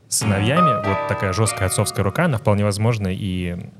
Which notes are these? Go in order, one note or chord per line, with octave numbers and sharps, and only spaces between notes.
F2 D3 F#3 C#4
D#5 D#6
D4 E4 G4 A#4 E5
F#4 D5 D#5 F5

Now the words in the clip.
С сыновьями вот такая жесткая отцовская рука, она вполне возможно и